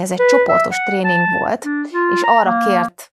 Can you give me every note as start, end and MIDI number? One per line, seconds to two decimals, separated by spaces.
0.19 0.43 71
0.49 0.63 76
0.72 0.99 78
1.04 1.47 81
1.65 1.83 62
1.93 2.22 65
2.24 2.40 82
2.46 2.85 58